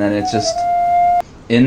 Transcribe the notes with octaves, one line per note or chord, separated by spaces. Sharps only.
F#5
F5
E5
F5